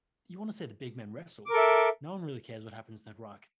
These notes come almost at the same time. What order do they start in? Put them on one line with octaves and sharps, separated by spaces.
D6 A#4 A4 E5